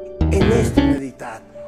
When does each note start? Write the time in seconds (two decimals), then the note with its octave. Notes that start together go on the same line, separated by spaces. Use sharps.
0.21 D#2
0.40 C2 G2 A#2 D3
0.77 C#2 C#3 C#4 D4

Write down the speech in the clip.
en esto meditar.